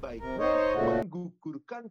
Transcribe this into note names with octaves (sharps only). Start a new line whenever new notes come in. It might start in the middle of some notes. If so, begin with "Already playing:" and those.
C3 A#4
D#4 C5 C#5 D#5
A#2 C#3 A3 F#4